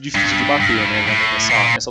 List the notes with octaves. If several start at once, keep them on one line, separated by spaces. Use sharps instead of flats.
G2
G2
A2
A#2